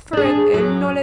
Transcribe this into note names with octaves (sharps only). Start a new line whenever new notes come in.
D4 G#4
F#2 F#3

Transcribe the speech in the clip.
for it, él no le